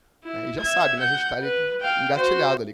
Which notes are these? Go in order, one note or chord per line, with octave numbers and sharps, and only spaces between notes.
E4
E5 G#6
F#5 G6
B4
F5 G5
F#4 C5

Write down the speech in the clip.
Né? E já sabe, né? A gente está ali engatilhado ali.